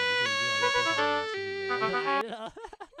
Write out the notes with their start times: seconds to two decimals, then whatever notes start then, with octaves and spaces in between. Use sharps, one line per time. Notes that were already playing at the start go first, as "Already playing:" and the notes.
Already playing: B4
0.26 C#5
0.62 B4
0.74 B4
0.85 E4
0.97 D4 A4
1.34 G4
1.69 B3
1.81 A3
1.93 B3
2.05 C#4